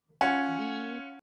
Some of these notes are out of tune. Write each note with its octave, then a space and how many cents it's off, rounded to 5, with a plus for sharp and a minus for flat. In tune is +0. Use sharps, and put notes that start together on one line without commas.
C#4 +0 F4 +0 F#5 -10